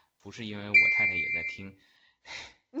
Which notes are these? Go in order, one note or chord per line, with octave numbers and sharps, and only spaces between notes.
C7 D7